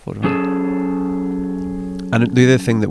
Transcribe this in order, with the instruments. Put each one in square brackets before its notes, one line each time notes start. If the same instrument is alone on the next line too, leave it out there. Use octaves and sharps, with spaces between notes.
[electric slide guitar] F#3 C#4 G#4 A4